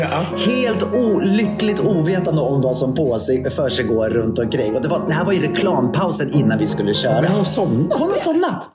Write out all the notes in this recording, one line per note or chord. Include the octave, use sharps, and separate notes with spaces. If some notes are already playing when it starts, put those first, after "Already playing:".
Already playing: F#2 C5
F3 G#3 D#4 C#5
C5
F#2 C#5
D#5
F3 G#3 D#4
F5
D#2 D#5
F#4
G#4
D#3 F#3 C4
A#4
F4
D#2 F#4
F#4
D#3 F#3 C4
G#4
F1
D#5
F2 C#3 F3 C4
C#5
F1 F#4
F2 C#3 F3 C4 F#4
A#1 G#4
A#4
G#4
G#4
A#2 G#3 C#4
F#4
A#4
A#1 G#4
F#4
F4
A#2 G#3 C#4
F#4
C#2
C3 D#3 G#3 C#4
G#4
C#2 A#4
A#4
C5
C3 D#3 G#3 C#4 C5
C#5
C2 C#5
A#4
A#2 F#3
C5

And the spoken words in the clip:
Ja. Helt olyckligt ovetande om vad som på sig, för sig går runt omkring. Och det, var, det här var ju reklampausen innan vi skulle köra. Men har hon somnat? Hon har somnat!